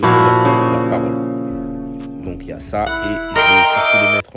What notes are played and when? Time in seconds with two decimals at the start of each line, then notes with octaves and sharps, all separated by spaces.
0.03 A#2 F3 E4 F#4
0.45 C#3
2.86 E4 F#5
3.35 A#4 D#5 G5 A#5 C6
3.76 D#5 E5 D6